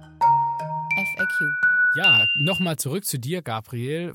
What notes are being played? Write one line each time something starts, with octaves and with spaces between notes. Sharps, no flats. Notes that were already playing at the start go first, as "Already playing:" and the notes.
A#5
D7
F#6
F#6
F7